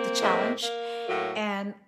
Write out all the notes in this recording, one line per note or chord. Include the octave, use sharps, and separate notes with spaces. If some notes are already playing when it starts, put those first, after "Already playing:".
Already playing: A#3 C4
A2 E3 G#3
A#3
A2 F#3 A3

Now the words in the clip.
the challenge and